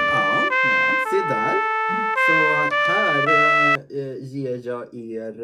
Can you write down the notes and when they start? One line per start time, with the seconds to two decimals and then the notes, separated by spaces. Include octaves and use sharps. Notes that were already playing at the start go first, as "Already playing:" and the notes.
Already playing: D5
0.50 C5
1.06 A4
2.16 C5
2.71 D5
3.27 E5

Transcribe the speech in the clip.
Ja, Ja. se där. Så här eh, eh, ger jag er